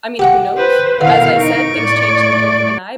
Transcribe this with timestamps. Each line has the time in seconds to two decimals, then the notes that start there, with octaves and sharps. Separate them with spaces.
0.19 G4 F#5 G5
0.57 B4 C5
1.01 B2 D3 E4 A#4 F5
1.38 D#4 C#6 D7
1.75 A2 D5